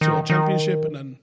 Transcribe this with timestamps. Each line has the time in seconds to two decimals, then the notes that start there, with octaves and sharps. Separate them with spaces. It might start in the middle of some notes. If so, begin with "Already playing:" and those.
0.01 D#3
0.30 D#3